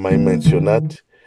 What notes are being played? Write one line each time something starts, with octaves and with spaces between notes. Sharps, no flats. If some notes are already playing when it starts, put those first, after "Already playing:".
E3 A#3
D#3 E3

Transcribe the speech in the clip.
mai menționat,